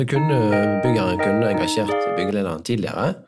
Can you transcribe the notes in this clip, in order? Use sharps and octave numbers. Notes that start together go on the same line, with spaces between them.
D#4
A#4 D#5 G5
D#4
A#4 D#5 G5
D#4
G#4 D5 F5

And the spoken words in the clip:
Det kunne Byggeren kunne engasjert byggelederen tidligere,